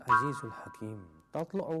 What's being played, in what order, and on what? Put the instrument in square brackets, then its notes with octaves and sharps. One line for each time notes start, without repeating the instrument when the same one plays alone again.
[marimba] B5 C#6 D#6 F6 G6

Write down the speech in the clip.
azizul hakim tatlu'u